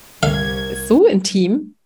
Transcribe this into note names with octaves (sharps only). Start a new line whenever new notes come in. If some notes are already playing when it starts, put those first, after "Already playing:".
C2 D3 A#4 F5 G#6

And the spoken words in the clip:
so intim.